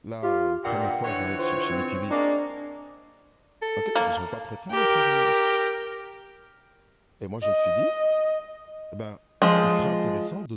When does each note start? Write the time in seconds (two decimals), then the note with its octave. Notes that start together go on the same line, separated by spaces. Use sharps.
0.23 F4 G4
0.65 G2 A#2 F#5 G5
1.05 D3 E3 C#5
1.39 F4 C5
1.71 C4
2.11 G#3 A#3 D4 D5
3.62 A4
3.96 A#3
4.72 G4 A#4
7.43 D#5
9.42 F3 G#3